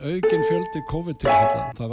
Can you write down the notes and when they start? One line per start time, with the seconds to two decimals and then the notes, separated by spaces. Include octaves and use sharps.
0.23 A4
1.25 C#5 E5 G#5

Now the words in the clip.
aukin fjöldi COVID-tilfella. Það